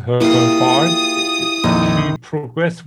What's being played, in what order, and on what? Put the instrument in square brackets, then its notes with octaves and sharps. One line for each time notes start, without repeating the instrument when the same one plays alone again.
[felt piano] A#3 [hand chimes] E4 C7 [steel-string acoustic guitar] F4 G4 G#4 [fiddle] D#6
[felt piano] A#1 F2 D#5 [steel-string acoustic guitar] D#3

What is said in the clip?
her bard. She progressed